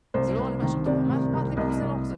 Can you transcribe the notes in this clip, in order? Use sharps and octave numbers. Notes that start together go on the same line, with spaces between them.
C2 C5
C2
D#3
C3 D5
C2
C2
C2 D#5
C2